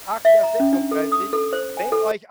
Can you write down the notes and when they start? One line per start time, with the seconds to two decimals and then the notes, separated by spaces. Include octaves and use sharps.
0.25 E5
0.43 A#5
0.60 C#4
0.73 D4
0.91 A4
1.12 D#6
1.33 A4
1.53 C5
1.77 G#5
1.92 A4